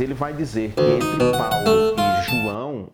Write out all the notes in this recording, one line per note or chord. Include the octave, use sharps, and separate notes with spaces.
D2
D#4
B2
F#5
F#5
A3
F4
A5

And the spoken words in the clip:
ele vai dizer que entre Paulo e João,